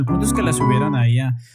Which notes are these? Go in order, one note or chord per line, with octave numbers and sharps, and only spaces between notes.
C#2 D6
B3
C#6
B2
G#3 B5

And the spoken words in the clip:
El punto es que la subieron ahí a,